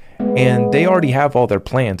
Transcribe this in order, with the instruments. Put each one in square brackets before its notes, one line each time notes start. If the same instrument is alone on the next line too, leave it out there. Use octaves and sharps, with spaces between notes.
[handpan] G#3 B3
G#3